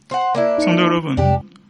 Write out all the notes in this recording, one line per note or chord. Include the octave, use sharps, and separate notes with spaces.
C5 F#5
A#3 D4 E4
D#4 C#7
F2 C3 D4 G4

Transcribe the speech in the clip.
성도 여러분,